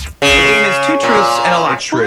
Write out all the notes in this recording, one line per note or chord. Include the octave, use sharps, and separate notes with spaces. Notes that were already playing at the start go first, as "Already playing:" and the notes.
C#3
A#2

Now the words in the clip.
The game is two truths and a lie. true.